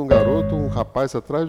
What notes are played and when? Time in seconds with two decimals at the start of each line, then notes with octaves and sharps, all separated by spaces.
0.11 G#1 F#2 G#3 C#5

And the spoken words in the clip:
um garoto, um rapaz atrás